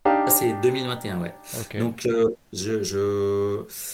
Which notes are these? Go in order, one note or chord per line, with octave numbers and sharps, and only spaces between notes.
D4 D#4 G4 F5